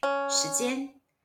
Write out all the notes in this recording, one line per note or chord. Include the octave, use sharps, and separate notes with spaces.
C#4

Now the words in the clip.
时间、